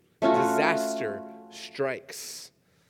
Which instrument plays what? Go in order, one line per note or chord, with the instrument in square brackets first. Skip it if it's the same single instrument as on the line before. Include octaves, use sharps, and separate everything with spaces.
[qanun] A3 C#4 F4 F#4